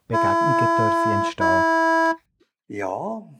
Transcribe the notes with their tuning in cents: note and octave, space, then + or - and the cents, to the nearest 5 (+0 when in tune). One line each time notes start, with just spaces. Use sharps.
E4 +30
E4 -10